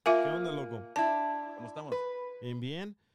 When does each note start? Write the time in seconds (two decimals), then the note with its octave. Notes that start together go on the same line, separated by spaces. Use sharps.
0.06 A#3 F4 E5 G#5
0.96 D4 E4 A5
1.92 B4